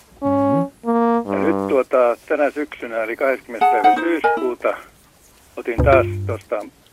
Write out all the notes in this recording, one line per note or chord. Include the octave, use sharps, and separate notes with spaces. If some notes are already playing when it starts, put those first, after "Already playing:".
C#4
A#3
G2
G#4 F#5 A5
D#4 C5 F#5
D#4 C5
A#4 D#5 G#5
E4
D2 G2 B2
F4